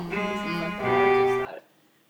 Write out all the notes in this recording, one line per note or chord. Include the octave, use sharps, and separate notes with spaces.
G#3
B2 G4